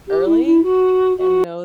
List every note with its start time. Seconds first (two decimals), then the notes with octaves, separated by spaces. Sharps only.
0.07 G4
0.26 E4
0.44 E4
0.63 F#4
1.18 F#4